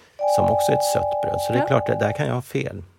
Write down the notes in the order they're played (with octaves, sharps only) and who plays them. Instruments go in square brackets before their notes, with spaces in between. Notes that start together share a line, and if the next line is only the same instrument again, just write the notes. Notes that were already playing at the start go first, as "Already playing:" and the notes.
[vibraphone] D5 G5 G#5